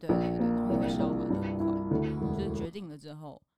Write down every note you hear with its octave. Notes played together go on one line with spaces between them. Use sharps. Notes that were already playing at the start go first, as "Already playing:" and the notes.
A#1
A#3
C2
C2
G2
E4
D2
E1